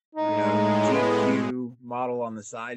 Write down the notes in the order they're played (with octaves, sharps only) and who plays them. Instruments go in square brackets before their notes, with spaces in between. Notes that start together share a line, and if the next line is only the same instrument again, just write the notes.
[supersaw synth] A2 G#3 [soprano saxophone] D#4
[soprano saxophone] B3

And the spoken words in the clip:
you know, GQ model on the side.